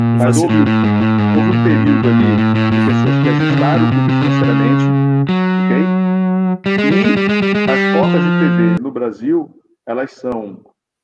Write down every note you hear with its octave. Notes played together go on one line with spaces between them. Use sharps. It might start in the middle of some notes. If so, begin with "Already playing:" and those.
Already playing: A#2
A2
A2
G#2
A2
G#2
A2
A#2
A2
A2
A#2
G#2
A2
A2
A2
A#2
C#3
D3
D#3
C#3
D3
A#2
C3
C3
D3
C#3
C#3
F#3
G3
G#3
G3
G#3
G3
G#3
G3
G#3
G3
F3